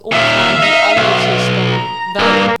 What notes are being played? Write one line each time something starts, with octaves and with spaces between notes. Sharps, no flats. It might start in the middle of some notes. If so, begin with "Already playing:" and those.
D#2 A#2 E5 F5
D#4
B1
A#5
G2 A#3